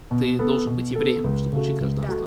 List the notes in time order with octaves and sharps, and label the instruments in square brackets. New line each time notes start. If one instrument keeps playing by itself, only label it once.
[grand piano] B2
B3 A4
B2
B3 A4
C#2
C#3 A3 F#4
C#2
A3 F#4